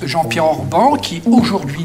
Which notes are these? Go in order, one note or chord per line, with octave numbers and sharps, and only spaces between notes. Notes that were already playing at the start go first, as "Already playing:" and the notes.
Already playing: C2
A#2
G2
G2
A#3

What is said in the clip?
Jean-Pierre Orban, qui aujourd'hui